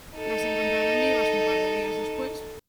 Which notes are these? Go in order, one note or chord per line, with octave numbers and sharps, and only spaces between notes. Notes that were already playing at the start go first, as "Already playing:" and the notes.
D#4 A4